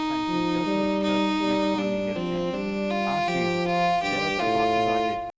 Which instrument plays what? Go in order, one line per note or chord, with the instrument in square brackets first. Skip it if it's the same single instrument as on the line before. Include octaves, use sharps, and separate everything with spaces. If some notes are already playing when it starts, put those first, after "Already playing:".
Already playing: [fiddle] D#4
[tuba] F3
G3
[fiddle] D#4
[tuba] G3
[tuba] G3 [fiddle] D4
[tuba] F3 [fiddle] C4
[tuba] G3 [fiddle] D4
[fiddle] F4
[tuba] F3 [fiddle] G4
[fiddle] F4
[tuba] G2 [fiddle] G4
[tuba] A2 [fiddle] F4